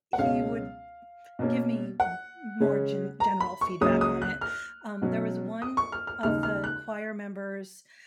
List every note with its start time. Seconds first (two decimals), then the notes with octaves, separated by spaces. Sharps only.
0.13 F#5
0.18 C#2 B2 G#3 C#4 F5
1.39 B2 A#3 C#4
2.00 F#5
2.60 C#3 G#3 C#4
3.20 A#5
3.40 B5
3.61 C#6
3.81 C#2 C#3 F#3 A#3 C#4 D#6
4.01 D#6
4.22 F#6
4.41 F6
5.02 B2 F#3 C#4
5.62 D#6
5.77 C#6
5.92 F6
6.07 F6
6.23 D#2 C#3 G#3 D#4 F6
6.43 F6
6.64 F#6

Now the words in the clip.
He would give me more gen- general feedback on it. Um, there was one of the choir members